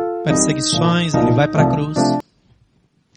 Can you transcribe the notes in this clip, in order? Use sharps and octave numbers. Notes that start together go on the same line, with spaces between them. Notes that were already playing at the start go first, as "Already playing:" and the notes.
Already playing: F4 A4
C2 C3 G3 D#4
C2 A#2 F3
C2 A#2 F3 D#4
C2 C3 F3 A3
C3 F3 A3 D4